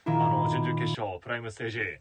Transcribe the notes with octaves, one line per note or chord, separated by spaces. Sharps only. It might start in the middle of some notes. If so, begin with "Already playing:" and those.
A#2 D#3 E4